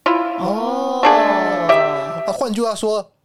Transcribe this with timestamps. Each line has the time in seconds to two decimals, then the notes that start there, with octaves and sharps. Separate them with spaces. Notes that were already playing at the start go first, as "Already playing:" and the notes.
0.06 E4 F4
1.03 A3 D4 G#4
1.69 G4 E5